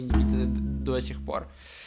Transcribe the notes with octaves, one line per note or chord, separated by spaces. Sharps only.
C#2 E4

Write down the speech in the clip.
невиданное до сих пор.